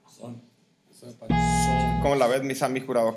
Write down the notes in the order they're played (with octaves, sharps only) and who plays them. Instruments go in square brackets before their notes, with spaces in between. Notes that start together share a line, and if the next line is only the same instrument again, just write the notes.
[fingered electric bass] B1 E3 A#3 [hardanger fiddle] G#4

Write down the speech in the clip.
Son. Somos. ¿Cómo la ves, Misami Jurado?